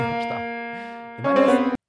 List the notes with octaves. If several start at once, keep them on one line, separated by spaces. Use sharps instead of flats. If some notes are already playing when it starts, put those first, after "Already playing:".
Already playing: A#3
C#4
C4
B3